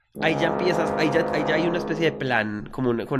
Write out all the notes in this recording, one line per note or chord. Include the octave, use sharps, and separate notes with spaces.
G#1 C#2